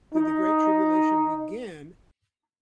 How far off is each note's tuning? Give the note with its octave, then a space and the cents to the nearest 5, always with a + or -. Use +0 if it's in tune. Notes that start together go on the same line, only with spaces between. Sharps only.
D#4 +5